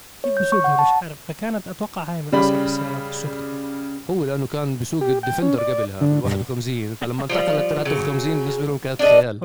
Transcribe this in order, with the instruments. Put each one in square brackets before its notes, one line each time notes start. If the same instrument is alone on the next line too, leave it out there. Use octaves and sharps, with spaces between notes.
[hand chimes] C#5
G6
C#6
F#5
A5
[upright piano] C#3 G3 B5
[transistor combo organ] G4
G5
C#4
D5
D3
G2
[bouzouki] F3 G3 F4
C#3 F#3
D4 A4 D#5